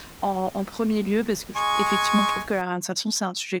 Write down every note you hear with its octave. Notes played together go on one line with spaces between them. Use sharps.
G#3 G#5 C#6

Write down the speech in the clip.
en, en premier lieu parce que effectivement je trouve que la réinsertion c'est un sujet